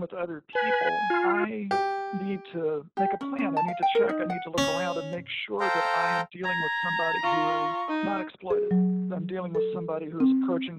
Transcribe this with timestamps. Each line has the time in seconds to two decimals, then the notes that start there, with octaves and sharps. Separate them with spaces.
0.55 B4 G#5
1.10 F4
1.71 G4
2.97 G4
3.21 C#4
3.39 C#4
3.57 A5
3.68 F5
3.82 G5
3.95 A#4
4.09 D#4
4.30 F#5
4.58 C#4
5.60 A4 C5 F5 G5 A#5
6.43 A#5 G#6
7.23 F4 C#6
7.88 D#4
8.50 G#4
8.71 F#3
9.55 A4
10.20 C4